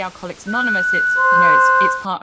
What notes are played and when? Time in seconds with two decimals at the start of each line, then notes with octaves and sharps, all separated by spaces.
0.49 F#6
1.17 C5